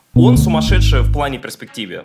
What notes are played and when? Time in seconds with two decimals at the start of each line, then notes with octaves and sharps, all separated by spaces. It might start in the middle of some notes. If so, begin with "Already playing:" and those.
0.16 B2
0.36 D2
0.69 G#1